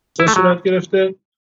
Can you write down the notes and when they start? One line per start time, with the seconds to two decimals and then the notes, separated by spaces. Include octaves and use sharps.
0.20 E4
0.28 A3
0.36 F#3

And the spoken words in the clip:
صورت گرفته.